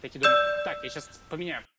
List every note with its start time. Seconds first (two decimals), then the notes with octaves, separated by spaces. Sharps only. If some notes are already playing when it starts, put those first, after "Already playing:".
0.23 D5 E6 G6 E7